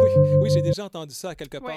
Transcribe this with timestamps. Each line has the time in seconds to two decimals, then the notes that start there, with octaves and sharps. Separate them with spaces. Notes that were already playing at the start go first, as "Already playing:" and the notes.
Already playing: G2 C5
0.16 D3